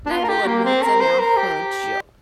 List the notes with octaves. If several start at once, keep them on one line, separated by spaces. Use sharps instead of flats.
D4
F4
A#4
G4
A#3
C4
A#4
C5
A#4
G4